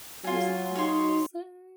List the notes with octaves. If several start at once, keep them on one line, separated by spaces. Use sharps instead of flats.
F#3 F4 G#5
D#4 C#5 C6